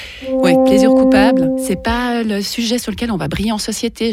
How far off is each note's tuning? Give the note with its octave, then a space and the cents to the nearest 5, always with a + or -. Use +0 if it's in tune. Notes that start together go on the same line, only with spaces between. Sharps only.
C4 +0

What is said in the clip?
Oui, plaisir coupable. C'est pas le sujet sur lequel on va briller en société.